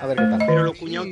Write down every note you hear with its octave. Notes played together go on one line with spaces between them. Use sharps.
A3 C5
D#5
D#3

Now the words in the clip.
A ver qué tal. Pero lo cuñado Sí.